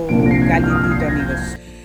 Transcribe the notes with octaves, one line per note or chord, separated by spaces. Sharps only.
C2 A#2 F3 A#3 D4 D7
D7
A#6
C7
G#6
G6
F6
D#6
F6
G#6
C7
A#6
G#6
G6
G#6